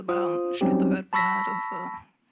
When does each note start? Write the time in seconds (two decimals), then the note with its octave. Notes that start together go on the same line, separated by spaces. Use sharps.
0.09 F4 C5 D#6
0.61 F#3 G3 C4 C#4 D#4 G4
1.13 A5 B5 C#6 E6 A#6 B6